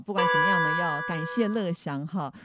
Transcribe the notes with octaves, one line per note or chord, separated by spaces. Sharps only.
B4 B5 D6 G#6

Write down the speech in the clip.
不管怎么样呢，要感谢乐祥哈。